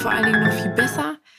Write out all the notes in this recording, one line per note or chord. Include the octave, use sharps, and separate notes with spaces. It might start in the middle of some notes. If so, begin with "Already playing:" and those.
Already playing: A2 F#3 A#3 D4 F#6
G#6
A6
G#6
A2 F3 A3 A6
G#6